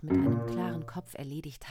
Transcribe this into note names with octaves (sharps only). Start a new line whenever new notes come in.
F#2
C#3
A#2